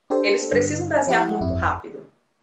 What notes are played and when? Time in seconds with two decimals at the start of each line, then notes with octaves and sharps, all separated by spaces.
0.10 D4 G4 A4 C5
0.52 G2 D3
1.07 F3 E4 G4 F#5
1.41 G1 F2 E4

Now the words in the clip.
Eles precisam desenhar muito rápido.